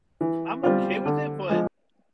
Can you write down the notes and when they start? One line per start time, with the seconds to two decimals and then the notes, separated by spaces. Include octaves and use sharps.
0.21 E3
0.63 G3 C4 F4
1.06 D3
1.49 F3 G#3